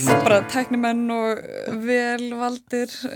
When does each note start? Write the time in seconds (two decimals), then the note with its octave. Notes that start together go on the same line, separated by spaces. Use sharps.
0.07 A2 D3 C#4 B4 F5